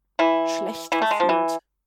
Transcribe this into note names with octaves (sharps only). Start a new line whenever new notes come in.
E3 E4
E3 E4
A3
G#3
F3
E3